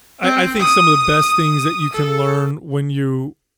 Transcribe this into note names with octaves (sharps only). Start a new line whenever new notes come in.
C4
D#6
D#6
A4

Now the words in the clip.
I, I think some of the best things that you can learn when you